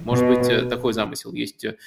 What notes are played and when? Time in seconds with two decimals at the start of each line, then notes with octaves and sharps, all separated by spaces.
0.12 B2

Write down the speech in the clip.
Может быть, такой замысел есть